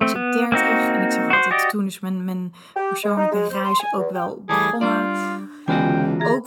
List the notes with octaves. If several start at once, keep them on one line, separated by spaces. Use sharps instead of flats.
A3 C4
B3
A#3 C4 D#4 F#4
F#4 C5
F#4 G4 D5 D#5
G4
G#3
D#4
G#3
C5
C6
G#5
E2
G5
E3 G3 A3 G#4 A5 D6
G3 D4 F4 D5
C#2 D3 E3 B3 F4 F#4 G5 G#5
G#4 E5 A#5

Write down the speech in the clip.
was ik dertig. En ik zeg altijd, toen is mijn, mijn persoonlijke reis ook wel begonnen ook